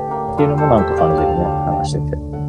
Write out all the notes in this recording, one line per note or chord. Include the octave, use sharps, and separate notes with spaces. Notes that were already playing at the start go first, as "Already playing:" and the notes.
Already playing: D4 G4
A#3
G3 F4 A4
A4 C5
C4
C5 E5
G3
D5 F5
F4 F5 A5
G3
C4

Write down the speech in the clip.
っていうのもなんか感じるね、話してて。